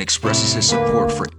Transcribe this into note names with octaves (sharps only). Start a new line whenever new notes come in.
A2 C3 E4
D2 A#3 B4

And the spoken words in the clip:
expresses his support for